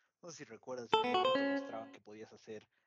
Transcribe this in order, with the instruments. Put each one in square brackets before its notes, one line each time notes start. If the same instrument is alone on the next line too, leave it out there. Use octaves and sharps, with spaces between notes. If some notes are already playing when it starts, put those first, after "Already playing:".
[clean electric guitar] A4
B3
F#4
C5
C#4